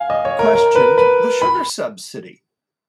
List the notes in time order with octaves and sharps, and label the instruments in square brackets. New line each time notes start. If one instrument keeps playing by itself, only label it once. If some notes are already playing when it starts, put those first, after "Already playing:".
Already playing: [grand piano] F5 G#5
D#5
C#5
A#4
A#4
B4
B4
B5